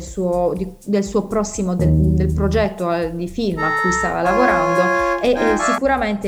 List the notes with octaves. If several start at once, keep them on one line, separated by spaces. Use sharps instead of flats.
D#2
A4 A#5
F4 C#5 G#5
D#4 F4 G5 G#5
D5 E5 F5 G#5 A5 C#6